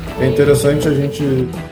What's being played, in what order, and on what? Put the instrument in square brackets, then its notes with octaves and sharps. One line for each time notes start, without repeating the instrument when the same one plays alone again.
[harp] F#1 G2 F#3 A#3 C#4 A4